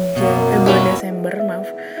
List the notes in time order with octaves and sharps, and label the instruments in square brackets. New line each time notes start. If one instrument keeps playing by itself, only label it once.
[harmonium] F#2 A#3 [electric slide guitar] B2
[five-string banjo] F#3 C#4 E4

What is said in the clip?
Jan eh bulan Desember maaf.